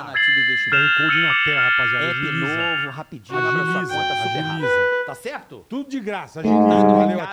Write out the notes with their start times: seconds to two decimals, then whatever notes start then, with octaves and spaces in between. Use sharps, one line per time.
0.14 E6 G#6 A6 C7 F#7
0.72 F6 G6 E7 F7
1.09 E6 C#7 D#7
1.28 D6 C#7
1.53 F6 A6
2.60 F7
3.30 F#4
3.90 G5
4.60 B4
6.45 G#2 A3 G#4
6.75 G3